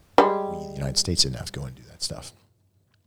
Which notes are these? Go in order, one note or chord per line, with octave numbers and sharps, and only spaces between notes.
G3 G#3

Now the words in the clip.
we, the United States, didn't have to go and do that stuff.